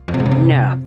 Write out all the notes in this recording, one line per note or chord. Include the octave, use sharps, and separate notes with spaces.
F2
C3
G#2
C#3
C3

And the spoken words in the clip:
No.